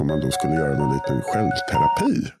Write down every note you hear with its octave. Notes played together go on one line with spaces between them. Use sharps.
C#5
F#5
F#6
A#5
C#5
F#5
F#6
A#5